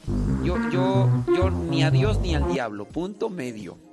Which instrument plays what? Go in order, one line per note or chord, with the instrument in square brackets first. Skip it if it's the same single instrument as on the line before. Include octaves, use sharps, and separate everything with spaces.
[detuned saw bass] G1
C2
A#3
C3
B2
F4
F2
C#3
C3
G1
C#2
F3